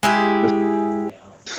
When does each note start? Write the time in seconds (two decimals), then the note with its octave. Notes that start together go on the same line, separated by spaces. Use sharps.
0.03 G#3 E4 G4 G#4